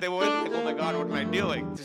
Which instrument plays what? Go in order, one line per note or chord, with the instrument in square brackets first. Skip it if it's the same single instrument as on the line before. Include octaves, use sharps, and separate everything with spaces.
[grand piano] A3 [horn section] D4
[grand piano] E4 G4
[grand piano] A3 [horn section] A#3
[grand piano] D4 F4 A4
[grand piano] F3 [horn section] A3
[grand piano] A#3 D4 A4
[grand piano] G2 [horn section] A3
[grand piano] F3 A#3
E2
D3 G3